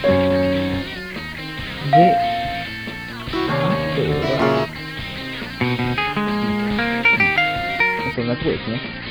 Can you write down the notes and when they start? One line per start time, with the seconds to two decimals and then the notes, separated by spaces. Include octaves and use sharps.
0.04 F#2 C#4 C#5
1.93 F5
3.33 E4 F#4
3.48 D#2 C3 C#4 D4 C#5
4.04 D3
4.23 E4
4.39 A#2 C#3 C#4 F#4 E5
5.61 B2
5.79 B2
5.98 G#4
6.17 G#3
6.79 A#3
7.05 A#4
7.20 G4
7.38 F5
7.80 A#4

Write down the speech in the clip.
うん、で、あとは、いいか。うん。そんなとこですね。